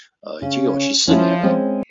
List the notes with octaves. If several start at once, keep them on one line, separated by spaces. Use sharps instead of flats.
C#3 C#4
F3 C#4 E4
G#3 C4 C#4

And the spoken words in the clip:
呃，已经有十四年了。